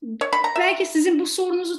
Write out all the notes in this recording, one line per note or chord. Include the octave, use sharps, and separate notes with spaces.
C#5
B5
A#5
E5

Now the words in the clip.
Belki sizin bu sorunuzu